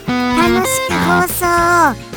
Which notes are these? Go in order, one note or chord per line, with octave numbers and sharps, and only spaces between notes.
B3
A#3
C5
F2